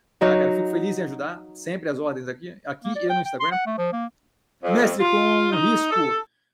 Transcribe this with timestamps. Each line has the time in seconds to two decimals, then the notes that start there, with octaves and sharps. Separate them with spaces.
0.21 F#3 D#4 F#4
2.84 A#3
2.96 D5
3.10 G5
3.25 G5
3.40 C6
3.52 F#5
3.66 A3
3.78 F3
3.92 A#3
4.63 F2
5.00 F4
5.52 D#4
5.91 A4